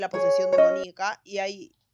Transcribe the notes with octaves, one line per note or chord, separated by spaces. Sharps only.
G#4 C#5
C#5
C#4 D#5